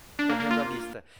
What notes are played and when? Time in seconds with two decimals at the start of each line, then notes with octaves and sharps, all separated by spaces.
0.19 D4
0.29 A#3
0.40 A#3
0.51 F4